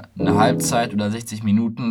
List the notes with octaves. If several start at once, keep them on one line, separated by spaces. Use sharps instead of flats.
C#3 E3 G#3 B3 D4 B4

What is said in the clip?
äh, eine Halbzeit oder 60 Minuten.